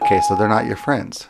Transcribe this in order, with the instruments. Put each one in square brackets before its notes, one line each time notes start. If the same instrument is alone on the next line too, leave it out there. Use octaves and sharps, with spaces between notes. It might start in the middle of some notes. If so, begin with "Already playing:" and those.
[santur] G#5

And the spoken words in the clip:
Okay, so they're not your friends.